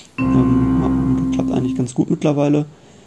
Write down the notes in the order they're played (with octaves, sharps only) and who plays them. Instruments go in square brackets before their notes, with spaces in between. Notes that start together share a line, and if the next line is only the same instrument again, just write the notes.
[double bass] C2 F3 [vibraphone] C4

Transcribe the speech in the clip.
Ähm, ja, das klappt eigentlich ganz gut mittlerweile.